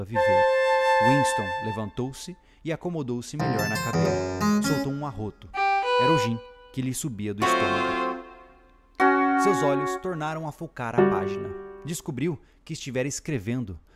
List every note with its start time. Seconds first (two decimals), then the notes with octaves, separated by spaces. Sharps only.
0.16 C5 A5
3.40 C2
3.59 A5
3.75 C5
3.93 E2
4.05 F#2
4.41 G#3
4.64 C#4
5.55 G4
5.84 B4
7.42 F#3 A3 C4 F4 F#4 C5
9.00 C#4 F#4
10.98 G3 F#4